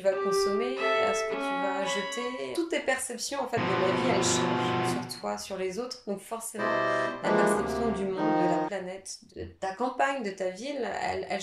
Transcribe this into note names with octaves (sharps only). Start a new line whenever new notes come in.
G4
A4 E5
C#4
C#5 B5
B2 F3
B2 G3 E4 C5 D5 D#5
E3 F3 G3 G#3 A#3 D4
D2 C3 A#3
D#3 F3 D#4